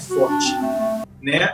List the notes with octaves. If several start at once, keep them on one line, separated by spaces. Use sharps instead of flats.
F#4
D4
C4
A3
A3